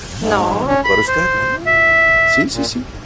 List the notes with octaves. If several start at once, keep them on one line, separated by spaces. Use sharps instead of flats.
G#2
C#4
B5
C5
E5
A#2